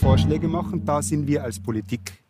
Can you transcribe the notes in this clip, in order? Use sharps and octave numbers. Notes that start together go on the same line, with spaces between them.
F#2 D#3 G#3 A3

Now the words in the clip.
Vorschläge machen. Da sind wir als Politik